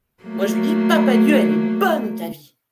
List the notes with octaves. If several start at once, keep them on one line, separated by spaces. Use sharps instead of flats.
F#3 A3 A#3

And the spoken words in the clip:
Moi je lui dis, Papa Dieu, elle est bonne ta vie.